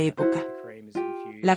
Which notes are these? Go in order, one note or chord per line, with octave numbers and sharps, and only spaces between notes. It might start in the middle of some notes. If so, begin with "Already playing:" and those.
E4 F#4 C5
F4 G4